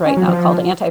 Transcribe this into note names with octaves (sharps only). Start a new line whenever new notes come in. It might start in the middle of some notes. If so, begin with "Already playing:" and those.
C#4
F#3
F3